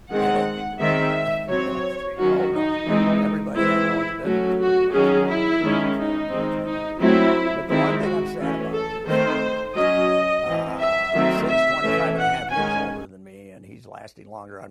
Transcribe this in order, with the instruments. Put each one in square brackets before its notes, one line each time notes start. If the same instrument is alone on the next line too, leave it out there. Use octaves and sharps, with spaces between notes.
[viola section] D#3 G#3 C4 F#5
D#3 G#3 C4 E5
F#3 C4 C#5
D#3 F#3 C#4 F#4
D#4
E3 G#3 C4
E3 G#3 C4 E4
F#3 A3 C#4 F#4
F#4
D#3 F#3 C#4 G#4
E4
D#3 G#3 C#4
D#4
D#3 G#3 C4
D#4
F#3 A3 C4 E4
D#3 G#3 C4 E4
F#4
E3 A3 C#4
A4
D#3 A3 C4 C5
F#3 C#4 D#5
E3 C4
E5
D#3 F#3 A3 C4
E5
E3 A3 C#4
F#5
D#3 G#3 C#4 G#5